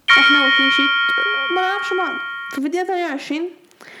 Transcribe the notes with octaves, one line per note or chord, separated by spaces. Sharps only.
C#6 F6 A#6 C#7 D7 G7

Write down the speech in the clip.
إحنا وال clean sheet آه، ما نعرفش بعض. ففي الدقيقة 28